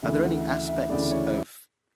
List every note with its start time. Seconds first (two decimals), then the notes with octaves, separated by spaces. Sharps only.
0.02 D2 C#3 E3 A3 E5
0.24 F#5
0.46 E5
0.68 E5
0.89 D2 C#3 E3 A3 D5
1.11 C#5